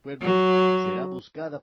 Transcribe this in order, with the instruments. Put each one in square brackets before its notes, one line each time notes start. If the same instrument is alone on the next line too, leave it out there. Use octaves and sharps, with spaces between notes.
[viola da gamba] F#3